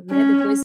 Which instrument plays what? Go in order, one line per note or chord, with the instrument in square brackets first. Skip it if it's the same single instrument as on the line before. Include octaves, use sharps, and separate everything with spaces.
[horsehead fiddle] C#4